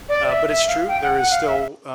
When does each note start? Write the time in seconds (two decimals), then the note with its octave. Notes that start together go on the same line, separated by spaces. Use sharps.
0.09 D5
0.29 E5
0.48 E5
0.68 F5
0.88 G5
1.03 F#5
1.17 F#5
1.31 F5
1.47 E5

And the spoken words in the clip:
but it's true, there is still